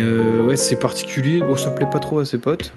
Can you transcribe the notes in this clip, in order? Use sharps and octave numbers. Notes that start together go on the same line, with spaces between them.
D#3 G3 B3 A4
A#4
C5
C#3 F#3 B3 C#5
D#5
G#5